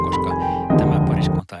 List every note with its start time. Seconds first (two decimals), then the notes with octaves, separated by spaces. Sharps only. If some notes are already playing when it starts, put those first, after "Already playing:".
Already playing: F1 F2 D#3 G3 C6
0.13 B5
0.31 G#5
0.42 G5
0.70 F1 D#2 D3 F3 G#3 D#5